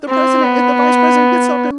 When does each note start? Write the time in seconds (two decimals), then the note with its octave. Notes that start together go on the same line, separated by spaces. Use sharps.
0.09 C4
0.43 B3